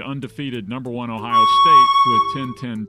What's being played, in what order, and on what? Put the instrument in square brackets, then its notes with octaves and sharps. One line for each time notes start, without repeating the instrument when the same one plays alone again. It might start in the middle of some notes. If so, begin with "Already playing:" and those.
[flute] C#6